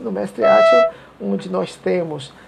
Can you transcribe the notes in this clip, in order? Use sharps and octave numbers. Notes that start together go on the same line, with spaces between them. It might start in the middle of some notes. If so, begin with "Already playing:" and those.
E5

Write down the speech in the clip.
no Mestre Átila, onde nós temos